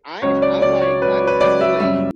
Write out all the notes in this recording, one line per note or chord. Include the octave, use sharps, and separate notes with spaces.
C#2 C#3 F#3 C#5
D5
C#2 C#3 F#3 D5
C#5
C#2 C#3 F#3 B4
B4
C#2 C#3 F#3 D5
E5
F#2 C#3 G3 E5